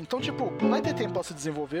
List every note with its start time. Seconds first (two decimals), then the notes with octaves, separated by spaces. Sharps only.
0.19 B2 D3
0.61 A3 C#4 D4 F#4 G#4 C5
0.84 B2 F3 E5